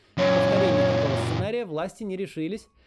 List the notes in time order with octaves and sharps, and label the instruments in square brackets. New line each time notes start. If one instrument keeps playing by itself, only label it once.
[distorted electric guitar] F#2 A#2 [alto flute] C#5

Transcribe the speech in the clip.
К повторению такого сценария власти не решились,